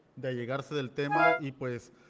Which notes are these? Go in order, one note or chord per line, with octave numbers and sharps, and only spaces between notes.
E4 B4 F5 G#5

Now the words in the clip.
de allegarse del tema y pues